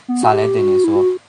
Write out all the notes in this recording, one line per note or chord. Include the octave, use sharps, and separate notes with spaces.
B3
F#4
G4
F#4
E4
F#4